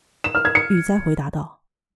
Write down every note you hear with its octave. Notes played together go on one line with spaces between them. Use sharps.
E7
F6
G#6
C#7